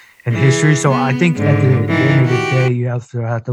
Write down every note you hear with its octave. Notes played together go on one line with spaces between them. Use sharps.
E3 G#4
B3
G#2 D3
D#3 E3
F#4 G4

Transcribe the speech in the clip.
in history. So I think at the, the end of the day, you have to have to